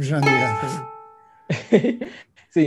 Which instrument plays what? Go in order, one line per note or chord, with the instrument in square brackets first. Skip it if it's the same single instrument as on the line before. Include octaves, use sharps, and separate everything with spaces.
[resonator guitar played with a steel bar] A4 G#5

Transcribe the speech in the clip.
de Janeiro? Sim,